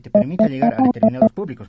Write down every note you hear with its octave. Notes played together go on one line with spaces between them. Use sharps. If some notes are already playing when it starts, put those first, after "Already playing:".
G#3
A3
A#3
C4
B3
A3
A3